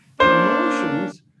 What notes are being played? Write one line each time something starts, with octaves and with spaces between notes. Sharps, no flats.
A#3 C#4 D4 C5